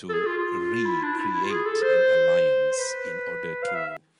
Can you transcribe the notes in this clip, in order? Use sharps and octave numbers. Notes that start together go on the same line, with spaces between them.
A4
G#4
F4
F4
E4
D4
F4
E4
E4
F4
G#4
A4
C5
C5
B4
F5
E5